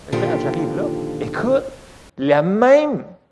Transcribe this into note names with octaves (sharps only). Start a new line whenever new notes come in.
A#2 D3 D#3 F3 F4 G4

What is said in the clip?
Bref, j'arrive là. Écoute, la même,